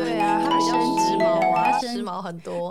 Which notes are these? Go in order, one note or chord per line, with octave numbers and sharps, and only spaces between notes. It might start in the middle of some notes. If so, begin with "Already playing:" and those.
Already playing: E3 G#3 B3 E4
G#5
A5
B5
A5
A5
E5
F#5
A5
G#5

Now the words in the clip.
对啊， 它升级了，它升它时髦很多。